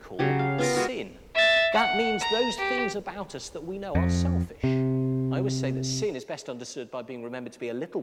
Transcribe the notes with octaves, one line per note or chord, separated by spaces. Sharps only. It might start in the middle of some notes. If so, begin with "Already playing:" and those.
C#3 F#3 G4
F5
B3 F4 A#4
G#3 F#4 A#4
E5 A6
F#5
A#5
G4
F2
C3